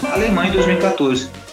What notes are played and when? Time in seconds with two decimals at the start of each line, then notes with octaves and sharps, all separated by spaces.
0.03 C4 D5
0.44 G3
0.58 F4 B4 C5